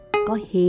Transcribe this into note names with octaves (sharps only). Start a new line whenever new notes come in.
G#4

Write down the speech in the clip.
ก็เฮ